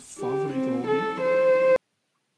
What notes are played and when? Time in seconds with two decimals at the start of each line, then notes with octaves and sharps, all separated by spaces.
0.19 G4
0.53 C4
0.88 A4
1.22 C5